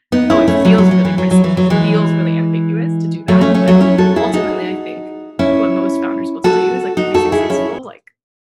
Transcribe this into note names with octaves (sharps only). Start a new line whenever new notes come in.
B3 D#4
C#4 E4
A3 C#4
F#3 A3
F#3
F#3
E3
F#3
F#3
E3
F#3
E3 G#3
F#3 A3
A3 C#4
A3 C#4
F#3 A3
C#4 E4
F#4 A4
E4 G#4
D#4 F#4
C#4 E4
F#4 A4
D#4 F#4
F#4 A4
E4 G#4
C#4 E4